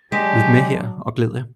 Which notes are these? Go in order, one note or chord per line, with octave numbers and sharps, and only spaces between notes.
F#3 G#3 D4 G4 G#5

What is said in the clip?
lyt med her og glæd jer.